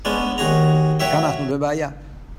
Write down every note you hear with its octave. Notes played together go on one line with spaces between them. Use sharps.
G#3 B3 C#4 D4
D#2 F#4 G#4 A#5
F#3 F#4 C#5 E5 G5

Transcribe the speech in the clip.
כאן אנחנו בבעיה.